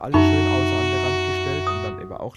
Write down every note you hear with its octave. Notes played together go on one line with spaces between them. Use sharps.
F#2 D#4 F#4 E5 A#5 B5 C#6
D#6